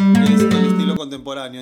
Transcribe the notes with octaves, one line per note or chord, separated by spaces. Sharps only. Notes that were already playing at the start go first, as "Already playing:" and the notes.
Already playing: G3
A#3
A3
G3
F#3